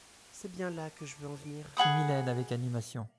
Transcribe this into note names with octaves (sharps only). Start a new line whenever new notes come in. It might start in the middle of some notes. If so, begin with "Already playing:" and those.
G#4 F#5 B5 D#6